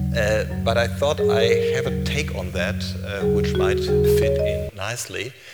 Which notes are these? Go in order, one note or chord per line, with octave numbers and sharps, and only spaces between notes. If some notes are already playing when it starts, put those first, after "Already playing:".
Already playing: D#2 C#3 F#3
F#2 F#3
G#2 F#3 G#4
A#4
A#4
D#2 C#3 F#3
F#2 F#3
D#2 C#3 F#3 G#4
F#4
D#2 C#3 F#3 G#4
G#4
C#5
D#5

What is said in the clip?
but I thought I have a take on that which might fit in nicely